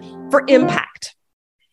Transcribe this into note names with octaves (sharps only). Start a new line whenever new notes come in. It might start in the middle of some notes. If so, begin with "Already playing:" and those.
Already playing: F2 C3 F3 C4
D#4
D#3 G3 A#3 F4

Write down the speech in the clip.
for impact,